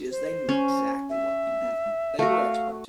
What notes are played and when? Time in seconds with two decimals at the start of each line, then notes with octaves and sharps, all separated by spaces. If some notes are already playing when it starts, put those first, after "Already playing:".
0.11 C5
0.49 C#4
1.10 E5
2.19 A3 F#4 F5